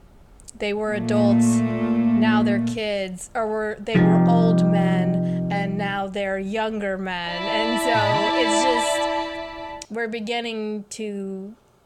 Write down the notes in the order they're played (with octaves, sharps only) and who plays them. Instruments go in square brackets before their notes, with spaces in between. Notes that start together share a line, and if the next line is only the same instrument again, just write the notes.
[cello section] A#2 A3
[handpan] C3 D#4 G4 [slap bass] F3
[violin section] E4 D5 A5 B5